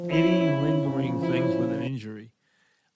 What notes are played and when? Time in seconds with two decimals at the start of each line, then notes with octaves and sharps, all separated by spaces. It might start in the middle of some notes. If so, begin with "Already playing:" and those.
Already playing: F3
0.10 C#4 E4
0.29 C#4
0.47 C#3
0.66 C#4
0.85 C#3
1.03 F3
1.21 F3 E4
1.41 C#4
1.59 C#3